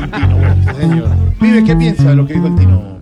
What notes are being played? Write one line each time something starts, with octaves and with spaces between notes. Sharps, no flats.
F#1
E3
F1
A3
E3
C#3
F3
F#2